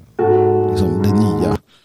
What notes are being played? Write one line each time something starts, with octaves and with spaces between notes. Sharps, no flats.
G#2 F#4 A4
G#3
G#2
G#3